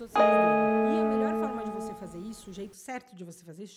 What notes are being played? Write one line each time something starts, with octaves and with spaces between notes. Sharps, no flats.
A3 G#4 A#4 D#5 G#5 D#6